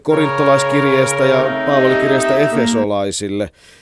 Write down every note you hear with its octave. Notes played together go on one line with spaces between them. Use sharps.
C#3 A#4 C#5
A3 C4 D#4
G4 D#5
E5
A#3 A#4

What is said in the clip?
korintolaiskirjeestä ja paavalikirjeestä efesolaisille